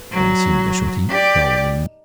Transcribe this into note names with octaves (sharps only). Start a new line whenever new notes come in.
F#3
G4 D5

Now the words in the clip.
感谢你的收听，让我们